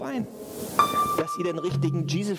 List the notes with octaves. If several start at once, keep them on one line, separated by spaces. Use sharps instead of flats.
D6
C#3 F#3